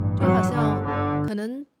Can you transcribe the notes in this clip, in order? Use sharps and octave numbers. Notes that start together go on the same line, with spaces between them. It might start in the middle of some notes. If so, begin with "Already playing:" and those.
Already playing: A1 G2
F#3
G1 G2 D3
D3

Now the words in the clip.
就好像可能